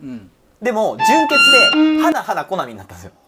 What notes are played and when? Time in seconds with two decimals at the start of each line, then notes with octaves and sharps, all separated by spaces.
1.00 A5
1.32 F6
1.76 D#4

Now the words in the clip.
うん。でも準決で花花コナミになったんですよ。